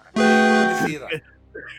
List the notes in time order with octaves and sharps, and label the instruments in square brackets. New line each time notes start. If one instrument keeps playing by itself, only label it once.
[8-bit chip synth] A3 G#4 B4 [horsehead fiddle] F#4 G5